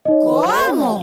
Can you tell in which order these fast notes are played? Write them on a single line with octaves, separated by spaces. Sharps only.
D#5 D#4 C#5